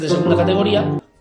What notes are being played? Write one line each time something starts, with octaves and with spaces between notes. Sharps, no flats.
F3 C5
G2 C5
F3 G4
G2
D3 F3